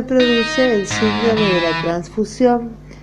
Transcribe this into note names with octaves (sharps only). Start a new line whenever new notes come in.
D#4
G#2
E3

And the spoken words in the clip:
produce el síndrome de la transfusión,